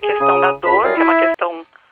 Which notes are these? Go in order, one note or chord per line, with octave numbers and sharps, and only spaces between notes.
G#4
C#3 D#6
C#2 B5
F#3 G3 E4 F4 G#4 A#4
E4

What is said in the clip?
questão da dor, que é uma questão